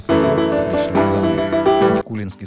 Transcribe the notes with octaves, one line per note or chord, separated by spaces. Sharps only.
F#2 E3 A3 E4
E4
E4
D4
D4
G2 E3 G3 E4
E4
E4
E4
E4 G4
A2 E3 G3